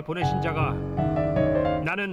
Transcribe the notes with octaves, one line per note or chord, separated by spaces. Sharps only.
F#1 F#5 G#5
F#1
D#2 E5 F#5
D5 E5
D#2 C#5 D#5
C#5
C5 D5
F5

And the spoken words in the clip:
보내신 자가 나는